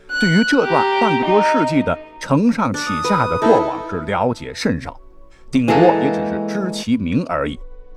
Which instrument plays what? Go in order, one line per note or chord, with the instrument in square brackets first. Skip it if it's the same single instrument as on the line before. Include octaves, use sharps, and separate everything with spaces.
[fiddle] F#6
G4 A#5
D#4
[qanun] D4
[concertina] D#6
[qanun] B4
[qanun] D#4 [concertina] E4 A4
[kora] E3 G#3 A#3 A4